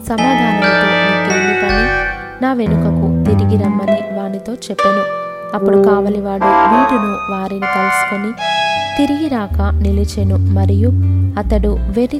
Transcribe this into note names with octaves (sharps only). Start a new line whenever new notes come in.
F3 D#4 A4 E5 G#5 B6 G7
D5 F6 G6 A6
F#4 F#5 B6
F#1 D5 G5 G6 A6
E2
G2
G#3
E5
D5
G3
A#3 D4 E4 G4 A#4 C5
A3 C4 C#5 D#6
D#6
D5 F#5 C6 F6
E5 G#5
D#2
F#2
A#1